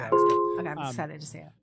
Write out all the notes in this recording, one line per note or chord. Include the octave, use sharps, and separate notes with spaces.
F4 G#4 C5 C6